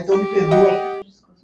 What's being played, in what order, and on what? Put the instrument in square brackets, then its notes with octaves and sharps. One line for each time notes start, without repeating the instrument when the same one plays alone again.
[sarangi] G4
[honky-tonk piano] D#5 F#5 G5